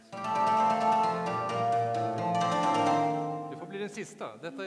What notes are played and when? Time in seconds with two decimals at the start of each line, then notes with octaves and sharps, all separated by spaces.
0.12 G3 G4
0.24 A3 A4
0.35 C3 G3 G4
0.47 A3 A4
0.57 A#3 C4 C5
0.70 A3 A4
0.80 G3 A3 A4
0.92 A3 A4
1.03 F3 A3 F4
1.26 A#2 G3 G4
1.49 A#2 A#3 A#4
1.72 A#2
1.94 A2
2.18 F3
2.35 D5
2.40 F3 C4 C5
2.51 D4 D5
2.63 A2 C4 C5
2.74 A#3 A#4
2.86 D#3 C4 C5